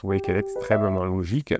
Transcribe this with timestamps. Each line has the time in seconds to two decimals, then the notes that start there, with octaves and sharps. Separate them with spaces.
0.09 G4
0.24 G4
0.40 G4
0.56 B4
0.71 E5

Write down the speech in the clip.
Vous voyez qu'elle est extrêmement logique.